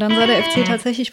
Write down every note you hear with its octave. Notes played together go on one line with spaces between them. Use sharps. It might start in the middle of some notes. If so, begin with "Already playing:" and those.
E4
E4
F#4
E4
F#3